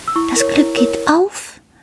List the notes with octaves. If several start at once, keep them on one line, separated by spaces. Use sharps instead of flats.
E6
E4 C#6
A#4 C#5
E4
A#4 C#5